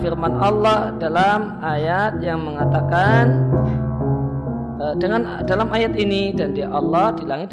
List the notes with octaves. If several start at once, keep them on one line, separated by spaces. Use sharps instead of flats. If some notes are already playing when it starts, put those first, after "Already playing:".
Already playing: C#2
B2
A3
F#3
F#1
E2
F#1
C3
D2
C#3
A#3
F3
B1
A2
G3
E3